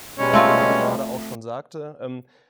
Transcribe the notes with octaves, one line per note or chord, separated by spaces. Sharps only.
B2 G3 G#3 C#4
A3 C4 F4